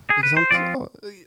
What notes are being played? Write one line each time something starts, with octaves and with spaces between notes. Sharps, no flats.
G#4
B4
C5
F3 C4 F4 D5